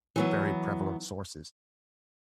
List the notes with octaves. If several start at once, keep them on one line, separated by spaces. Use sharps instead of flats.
E3 F#3 B3